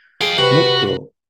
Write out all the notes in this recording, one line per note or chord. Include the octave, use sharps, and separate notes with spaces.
G#4 F5 G5
C3 F#4 B4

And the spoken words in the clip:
もっと